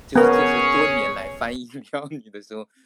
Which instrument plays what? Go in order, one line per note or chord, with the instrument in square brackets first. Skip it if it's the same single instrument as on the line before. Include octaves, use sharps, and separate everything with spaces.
[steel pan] B3 A#4 [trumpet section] C#4 G#4 C#5